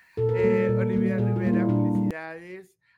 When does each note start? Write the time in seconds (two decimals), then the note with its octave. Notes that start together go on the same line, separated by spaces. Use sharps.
0.17 A#2 A4
0.29 A#4
0.39 G3 A#3 A4
0.69 A#2
0.93 G3 A#3
1.18 A#2 G#4
1.36 F4
1.44 G3 A#3
1.53 E4
1.69 A#2 D4
1.95 G3